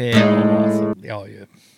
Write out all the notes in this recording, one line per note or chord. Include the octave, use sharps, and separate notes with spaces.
A2 G#3 D#4